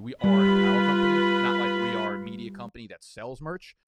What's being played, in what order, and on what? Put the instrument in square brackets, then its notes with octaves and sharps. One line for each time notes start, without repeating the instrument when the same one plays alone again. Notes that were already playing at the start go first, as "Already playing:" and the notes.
[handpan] G3 [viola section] F4 B4 B5